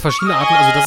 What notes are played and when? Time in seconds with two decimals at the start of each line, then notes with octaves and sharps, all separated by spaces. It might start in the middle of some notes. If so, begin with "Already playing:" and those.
0.08 C#6
0.19 F6
0.26 G#4 D#5 G#5 D#6
0.39 C#6
0.53 F6